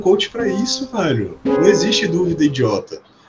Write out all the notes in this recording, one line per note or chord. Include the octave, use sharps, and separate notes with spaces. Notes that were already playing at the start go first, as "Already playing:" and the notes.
C4
C4 C#4 G#4 B4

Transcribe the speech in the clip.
coach para isso, velho. Não existe dúvida idiota.